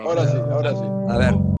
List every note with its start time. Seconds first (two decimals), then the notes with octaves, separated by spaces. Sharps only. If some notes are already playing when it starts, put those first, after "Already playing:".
0.12 B2 D3
0.68 G3
1.11 F#1 C#2